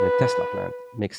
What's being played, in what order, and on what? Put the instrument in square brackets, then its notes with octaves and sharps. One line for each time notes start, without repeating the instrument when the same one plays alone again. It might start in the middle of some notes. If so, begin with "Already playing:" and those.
Already playing: [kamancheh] B4